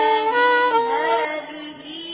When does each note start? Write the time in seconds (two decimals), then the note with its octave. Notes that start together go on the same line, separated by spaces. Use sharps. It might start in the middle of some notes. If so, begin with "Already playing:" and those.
Already playing: A4
0.33 B4
0.73 A#4